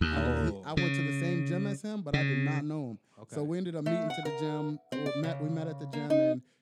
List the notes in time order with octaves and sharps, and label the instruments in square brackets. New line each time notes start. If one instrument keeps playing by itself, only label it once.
[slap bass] D#2
C#3
C#3
[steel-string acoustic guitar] A3
F#5
A#4
C4
D5
C#3
A#3
D#4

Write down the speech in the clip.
I, he- Oh. I went to the same gym as him, but I did not know him. Okay. So we ended up meeting to the gym, or met. We met at the gym, and